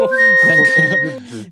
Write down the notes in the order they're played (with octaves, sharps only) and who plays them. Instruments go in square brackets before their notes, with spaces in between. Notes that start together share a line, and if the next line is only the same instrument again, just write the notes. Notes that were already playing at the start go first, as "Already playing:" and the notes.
Already playing: [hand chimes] C5
[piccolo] G6
A#6